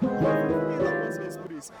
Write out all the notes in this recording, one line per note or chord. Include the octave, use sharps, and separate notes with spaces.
G#3 B3 C4 C5
D#3 E4 G#4 C5 C#5 D#5
E4 B4
F4 G4 C#5 D5